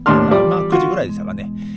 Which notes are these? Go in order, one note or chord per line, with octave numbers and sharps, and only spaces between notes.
D#2 A2 D4 C6 F6
F3 G3 D5 D6
F4 F#4